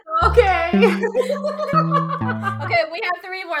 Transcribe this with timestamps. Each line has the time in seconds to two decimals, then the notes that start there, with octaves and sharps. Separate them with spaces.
0.22 D2
0.47 F#5
0.73 G3
1.73 E3
2.21 A2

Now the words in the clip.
not. Okay. Okay, we have three more.